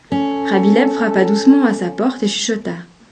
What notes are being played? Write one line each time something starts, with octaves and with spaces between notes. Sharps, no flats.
C#4 A4